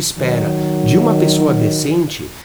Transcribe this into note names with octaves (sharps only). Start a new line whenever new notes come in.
D#3 F#3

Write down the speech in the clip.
espera de uma pessoa decente,